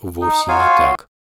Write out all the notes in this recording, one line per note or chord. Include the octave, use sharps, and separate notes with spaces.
D#4
F4 F#4 C#5 F5 G#5